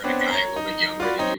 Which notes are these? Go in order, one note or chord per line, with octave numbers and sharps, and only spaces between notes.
B3 C4 D4 C#5
C#5 A#5
D#4
F4 F#4 D5 B5
C4 D#4 C#5